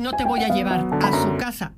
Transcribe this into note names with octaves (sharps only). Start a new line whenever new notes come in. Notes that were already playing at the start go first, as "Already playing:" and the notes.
G#5
G5
F#5
B3 F5
F#3 F#5
D3 A5
B5
F#2 A#5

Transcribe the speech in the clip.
no te voy a llevar a su casa